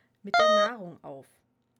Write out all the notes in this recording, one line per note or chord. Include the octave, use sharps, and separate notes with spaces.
F5
D#5